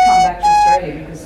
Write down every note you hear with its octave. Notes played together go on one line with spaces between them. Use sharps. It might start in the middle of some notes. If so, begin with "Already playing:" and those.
Already playing: F#5
G#5